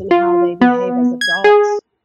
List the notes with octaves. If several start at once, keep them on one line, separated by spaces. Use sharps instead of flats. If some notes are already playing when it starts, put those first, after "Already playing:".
F4
B3
G#6
G#4